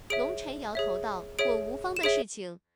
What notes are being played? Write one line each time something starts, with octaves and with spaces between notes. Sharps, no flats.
G#4 C#5 E5 D7
G#4 C#5 E5
G#4 C#5 E5 D7
E7
G#4 C#5 E5 D7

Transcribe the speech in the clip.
龙尘摇头道：“火无方的事情，